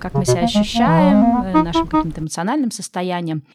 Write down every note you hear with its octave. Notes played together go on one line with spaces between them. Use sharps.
C#3
B2
A#3
G#3
A#3
E3
F#3
G#3
A#3
B3
D#4
E4
D#4